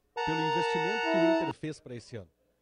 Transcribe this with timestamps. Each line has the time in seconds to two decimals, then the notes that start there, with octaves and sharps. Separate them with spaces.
0.17 A#4 F#5 A5 A#5
1.05 E4